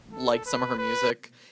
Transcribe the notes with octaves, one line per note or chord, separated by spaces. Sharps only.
A4
B4
B4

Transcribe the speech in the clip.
like some of her music